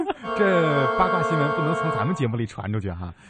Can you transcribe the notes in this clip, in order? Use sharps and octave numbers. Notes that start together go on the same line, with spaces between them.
A3 A#3 C4 F5 C#6 G6